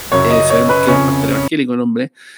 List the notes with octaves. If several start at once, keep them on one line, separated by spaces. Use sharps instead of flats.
F#2 C#3 C#5
D#5
C#5
B4
F2 C#3 C#4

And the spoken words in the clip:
eh, sabemos que es un pastor evangélico el hombre.